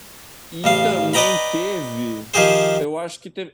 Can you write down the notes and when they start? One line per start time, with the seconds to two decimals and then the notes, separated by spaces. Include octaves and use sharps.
0.64 A1 C#3 F5
1.13 B4 D5 D#5 G5 A#5 B5
2.34 D#3 F3 G4 G#4 C5